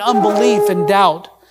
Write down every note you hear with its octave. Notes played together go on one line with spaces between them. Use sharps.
G#4
G5
E4
D#5
G#4